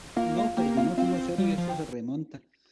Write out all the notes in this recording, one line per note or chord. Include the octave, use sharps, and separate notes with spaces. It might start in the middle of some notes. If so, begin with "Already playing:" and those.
A#3 F4 F5
F4 F5
A#3 G4 G5
F4 F5
C4 F4 F5
G3
F3
G5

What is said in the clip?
No, perdimos 1-0 y eso se remonta.